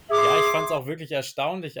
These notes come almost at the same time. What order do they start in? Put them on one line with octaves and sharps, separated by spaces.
E5 G#4 D6 C6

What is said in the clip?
Ja, ich fand es auch wirklich erstaunlich.